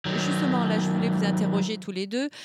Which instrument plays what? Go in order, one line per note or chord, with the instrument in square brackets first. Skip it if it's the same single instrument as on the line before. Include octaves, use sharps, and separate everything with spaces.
[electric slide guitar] D#3 F#3